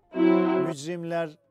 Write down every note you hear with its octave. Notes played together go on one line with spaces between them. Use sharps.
F#3 C4 E4